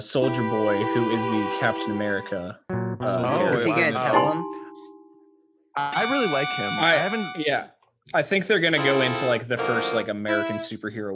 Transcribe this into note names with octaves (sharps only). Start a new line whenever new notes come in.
E4 G4 B4 G5
A#2 F#3
B2 G5
C#4 D#4 E4 G4
D#4 E4 G4 G#5 C6
F#5 D6
C4 E4 F4 G#4 A4
A2 D3 F3 A#3 D#4 F#4
E4